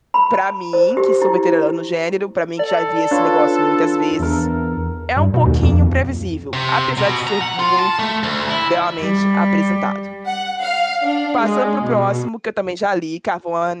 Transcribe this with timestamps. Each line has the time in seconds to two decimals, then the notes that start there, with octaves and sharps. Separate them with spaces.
0.14 B5
0.73 C5
0.97 G4
1.22 E4
2.59 A4 D5
3.11 D4 F4 B4 C#5
4.19 E2 A#4
5.16 G2
5.34 B2
5.46 D#2
5.63 F2
6.53 C3
6.97 B2
7.27 A#5
7.41 F#5
7.59 F4
7.79 A5
7.99 A3
8.23 D2
8.50 E4
9.00 G3
10.26 F#5
10.62 F5
11.03 D4
11.42 G#3
11.80 B2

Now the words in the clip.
para mim, que sou veterano no gênero, para mim que já vi esse negócio muitas vezes, é um pouquinho previsível, apesar de ser muito belamente apresentado. Passando para o próximo, que eu também já li, Carvão